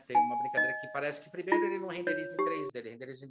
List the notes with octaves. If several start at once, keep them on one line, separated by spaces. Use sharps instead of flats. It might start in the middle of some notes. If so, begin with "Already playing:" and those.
G#5
D#5
F4
C#5
G4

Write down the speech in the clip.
Tem uma brincadeira que parece que primeiro ele não renderiza em 3D, ele renderiza em